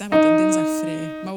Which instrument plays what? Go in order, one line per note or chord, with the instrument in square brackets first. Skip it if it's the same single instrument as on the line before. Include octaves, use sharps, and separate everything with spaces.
[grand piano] D#4